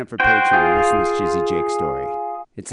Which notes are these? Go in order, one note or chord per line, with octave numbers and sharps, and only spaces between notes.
F#4 C5 G5
F4 G#4